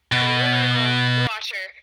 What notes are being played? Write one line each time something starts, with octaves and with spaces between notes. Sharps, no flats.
B2